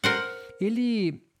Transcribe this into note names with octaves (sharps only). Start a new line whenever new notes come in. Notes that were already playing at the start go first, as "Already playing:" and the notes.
A#4 C5 F#5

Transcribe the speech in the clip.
Ele